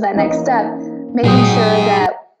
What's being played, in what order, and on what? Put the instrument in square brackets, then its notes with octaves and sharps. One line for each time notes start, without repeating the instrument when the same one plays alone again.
[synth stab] E3 D#4 [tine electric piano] A#3 C#4
[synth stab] A#2 F#3 D#6 [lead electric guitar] D#4 G#4 [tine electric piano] F#5 G5